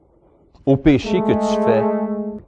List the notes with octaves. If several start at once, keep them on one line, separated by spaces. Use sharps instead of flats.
G#3 A3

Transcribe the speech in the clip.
au péché que tu fais